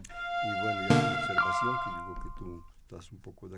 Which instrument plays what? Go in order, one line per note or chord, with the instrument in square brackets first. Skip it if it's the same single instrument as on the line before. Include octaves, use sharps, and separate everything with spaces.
[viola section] F5
[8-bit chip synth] B2 D3 A#3
[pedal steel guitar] C6 D6 F6